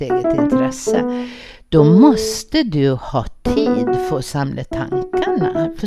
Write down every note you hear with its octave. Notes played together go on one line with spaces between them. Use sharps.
F#4
E4
D4
C4
A3
B3
A3
B3
A3
B3
B3
F#4
E4
F#4
F#4
F#4
F#4
E4